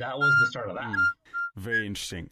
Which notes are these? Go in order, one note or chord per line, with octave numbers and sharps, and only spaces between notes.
F6
G#6
F6
F6
G#6